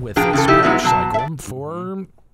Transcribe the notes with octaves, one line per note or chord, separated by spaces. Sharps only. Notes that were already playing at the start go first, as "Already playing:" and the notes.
B2 F3 D4 G#4 G5 A#5
C#3 E3 A4
F3 D#4 E4 G4
F#3 G#3 B3 D#4 E4 F#4
B2 F#3 A5
D5 E5